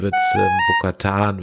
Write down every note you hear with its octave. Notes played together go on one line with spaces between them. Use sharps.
F#5
G#5
A#5